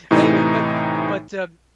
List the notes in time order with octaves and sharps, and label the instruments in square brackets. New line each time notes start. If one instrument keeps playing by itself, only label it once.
[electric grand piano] A2 C3 E3 D#4